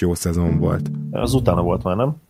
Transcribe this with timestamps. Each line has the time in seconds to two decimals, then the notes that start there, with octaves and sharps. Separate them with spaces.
0.48 D3 F3 F#3 A3
1.22 G1 C2 A#2 C4